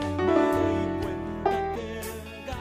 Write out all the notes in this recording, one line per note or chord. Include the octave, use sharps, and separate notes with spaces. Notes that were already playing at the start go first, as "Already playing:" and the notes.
Already playing: D4
F#4
E4
D4
E4
E4
G4